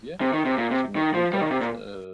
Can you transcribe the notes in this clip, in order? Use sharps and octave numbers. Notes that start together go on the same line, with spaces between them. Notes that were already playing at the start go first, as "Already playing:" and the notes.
C3
D#3
C3
A#2
C3
D#3
F3
G3
D#3
C3
A#2